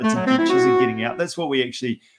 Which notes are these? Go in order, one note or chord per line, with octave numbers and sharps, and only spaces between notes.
A3
F#3
C4
E4
F#4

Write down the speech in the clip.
it's adventures and getting out. That's what we actually